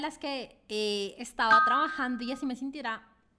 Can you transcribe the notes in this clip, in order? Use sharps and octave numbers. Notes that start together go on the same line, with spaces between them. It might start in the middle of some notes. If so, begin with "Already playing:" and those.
D#6 G6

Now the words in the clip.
las que eh, estaba trabajando y así me sintiera,